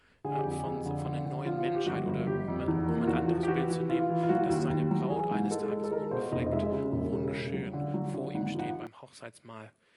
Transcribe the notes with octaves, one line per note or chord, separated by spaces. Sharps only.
D3 G#4
G4
F2
G#4
F2
D3
D3
D3
F3 F4
F3
G4
G1 F#4
G1
G1 G4
F2
E2
A#3
F4
E2 F#4
F3
G4
E3 F#4
E3
E3 F4
E3
F4
F#3 F#4
D#2
D#2
F#3
E3 G#4
G#2
G#3 A4
G#3
A4
G#3 A#4
B2 C5
F1 D#5
D#5
G#3 E5
C#3
E1
C#3
C#3
F#3
D3
F#3
D3
G#1 F#5
F3 F#5